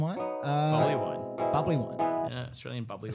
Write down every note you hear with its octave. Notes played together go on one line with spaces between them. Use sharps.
F#3 B3 D#4
B2 G#3 C4 E4
B2 G#3 C4 E4
E3 G#3 B3 E4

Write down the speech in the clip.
wine, uh, bubbly wine? bubbly wine, Yeah, Australian bubbly wine.